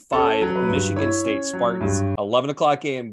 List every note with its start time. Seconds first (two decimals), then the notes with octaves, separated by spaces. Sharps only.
0.12 C#4 A4
0.42 F#3
0.56 B4
0.69 G2
0.96 E4 C#5
1.25 C#4
1.53 F#3
1.81 G2